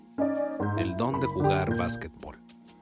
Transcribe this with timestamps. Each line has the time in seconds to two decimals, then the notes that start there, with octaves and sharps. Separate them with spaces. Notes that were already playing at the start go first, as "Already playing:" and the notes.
0.18 C#4 D#4 D5
0.60 G#2 G6
0.76 E4
1.11 F#1 B5
1.40 D3 G4
1.68 A#2 G6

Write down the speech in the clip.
El don de jugar básquetbol.